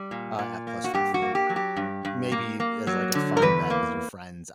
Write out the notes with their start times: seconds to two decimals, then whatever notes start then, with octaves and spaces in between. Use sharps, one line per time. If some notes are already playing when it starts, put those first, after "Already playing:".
Already playing: G3
0.11 A#2
0.39 A#2
0.67 A#3
0.84 F#4
0.94 G2 G4
1.14 F#4
1.22 A#3
1.35 G4
1.50 F#3
1.56 G4
1.76 G2
2.05 G2
2.31 A#3
2.60 A#3
2.87 F#3
3.15 D3
3.37 A#4
3.42 E2 B4
3.70 A#3